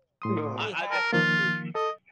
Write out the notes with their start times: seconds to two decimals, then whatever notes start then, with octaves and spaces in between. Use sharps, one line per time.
0.22 A2 C6 D#6
0.91 A#4 A5
1.13 D#3 F3 A#3 F4
1.75 A4 D#5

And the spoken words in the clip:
I, I don't know.